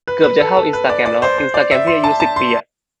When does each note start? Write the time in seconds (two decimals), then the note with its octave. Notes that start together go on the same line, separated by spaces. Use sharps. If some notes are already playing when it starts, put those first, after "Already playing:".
0.08 B4
0.24 B4
0.40 A4
0.57 A4
0.73 B4
0.90 D5
1.06 D5
1.22 C5
1.38 C5
1.54 D5
1.71 E5
1.87 C6
2.04 A5
2.20 A5
2.36 C6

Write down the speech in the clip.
เกือบจะเท่า Instagram แล้วอะ Instagram ที่อายุ 10 ปีอะ